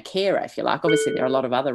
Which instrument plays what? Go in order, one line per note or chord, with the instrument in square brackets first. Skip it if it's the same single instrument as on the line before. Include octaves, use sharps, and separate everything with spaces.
[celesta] A4 F#6 C#7 G7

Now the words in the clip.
carer, if you like. Obviously, there are a lot of other